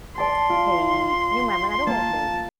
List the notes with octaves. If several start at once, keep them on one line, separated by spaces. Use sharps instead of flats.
D5 A5 C6 C7
F4 D7
A#3 A5